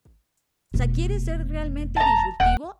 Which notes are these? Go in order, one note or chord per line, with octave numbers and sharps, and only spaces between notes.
F1 B2
A5 A#5
D#1 F#5 G5